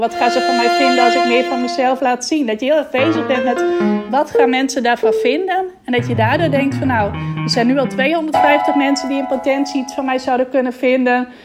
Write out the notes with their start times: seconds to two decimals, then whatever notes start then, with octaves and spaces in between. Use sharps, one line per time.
0.10 F4 F5
2.98 A2
3.15 A#3
3.35 C5
3.56 F4
3.80 G#3
4.35 A#4
5.03 A4
5.98 B2
6.15 A2
6.32 D#1
6.56 B3
6.71 A#2
6.84 G1
7.00 E2
7.14 D#3
7.37 D#3
7.53 E3
7.84 G3
8.34 E5 F#5 G#5 B5